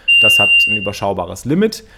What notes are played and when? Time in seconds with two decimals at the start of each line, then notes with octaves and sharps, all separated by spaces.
0.08 F7